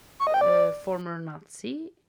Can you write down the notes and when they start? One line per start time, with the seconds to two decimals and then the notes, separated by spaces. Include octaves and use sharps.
0.20 C#6
0.27 D#5
0.34 G5
0.41 D5